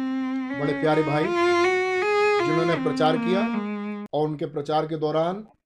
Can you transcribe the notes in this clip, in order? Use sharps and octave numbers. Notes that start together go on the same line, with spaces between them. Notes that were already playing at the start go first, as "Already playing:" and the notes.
Already playing: C4
C#4
D#4
F4
F#4
G#4
F4
C4
A#3
G#3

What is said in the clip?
बड़े प्यारे भाई जिन्होंने प्रचार किया और उनके प्रचार के दौरान